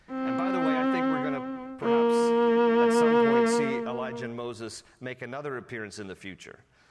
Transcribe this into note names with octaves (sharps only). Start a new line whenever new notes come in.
C4
A#3